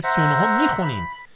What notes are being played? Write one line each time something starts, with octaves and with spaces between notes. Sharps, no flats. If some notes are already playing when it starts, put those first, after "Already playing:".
C5 E5 F#5 A#5
B5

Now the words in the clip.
39 هم می‌خونیم